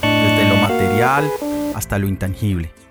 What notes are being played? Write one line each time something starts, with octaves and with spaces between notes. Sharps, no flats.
A2 D4 D#5 A5 C#6 F#6
A#3 F#4 F5
G#4 B4
D4